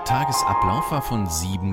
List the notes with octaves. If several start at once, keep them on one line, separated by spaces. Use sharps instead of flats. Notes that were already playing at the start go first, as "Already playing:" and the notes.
Already playing: F5 G#5
G5 A#5
G#5 C6
A#5
G#5 C6
G#5 C6